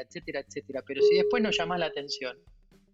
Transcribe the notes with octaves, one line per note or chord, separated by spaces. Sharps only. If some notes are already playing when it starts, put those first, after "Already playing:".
G#4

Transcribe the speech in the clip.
etcétera, etcétera. Pero si después no llamás la atención,